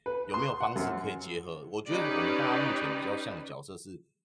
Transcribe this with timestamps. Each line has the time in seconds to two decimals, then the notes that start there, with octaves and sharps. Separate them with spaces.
0.06 B4
0.34 C6
0.60 F#5
0.76 F#2
1.89 C#4 D#4 G4 B4 D5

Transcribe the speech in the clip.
有没有方式可以结合。我觉得我们大家目前比较像的角色是